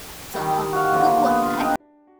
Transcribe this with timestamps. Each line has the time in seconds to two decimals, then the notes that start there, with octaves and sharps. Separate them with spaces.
0.34 D#3 G3
0.73 F#4 F5
0.92 D3 F3 A#3
1.25 B3
1.43 F4
1.58 D4 D#4 G5